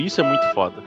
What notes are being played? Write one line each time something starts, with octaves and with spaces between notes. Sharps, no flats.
E5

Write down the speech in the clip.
Isso é muito foda.